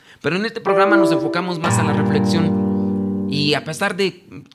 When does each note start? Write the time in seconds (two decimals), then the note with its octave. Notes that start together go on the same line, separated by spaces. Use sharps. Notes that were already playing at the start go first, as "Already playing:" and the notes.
0.67 G4 D5
0.88 E4
1.64 G2 A#2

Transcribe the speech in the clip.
Pero en este programa nos enfocamos más a la reflexión y a pesar de,